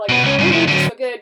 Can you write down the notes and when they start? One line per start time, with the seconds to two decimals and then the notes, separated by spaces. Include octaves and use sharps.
0.09 B2 B3
0.24 C#2 C#4
0.39 G2 C#3
0.52 F3 A3
0.68 D3 F#3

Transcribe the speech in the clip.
like, oh, they're just so good.